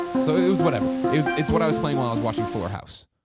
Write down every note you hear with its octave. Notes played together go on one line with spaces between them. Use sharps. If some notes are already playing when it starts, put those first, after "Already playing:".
Already playing: F4
C4
C4
F4
C4
F4
F4 G5
A3
F4
F4
D4
F4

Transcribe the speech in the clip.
So it was whatever. It was it's what I was playing while I was watching Fuller House.